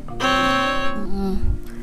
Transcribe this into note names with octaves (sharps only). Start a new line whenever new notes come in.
C4 C#5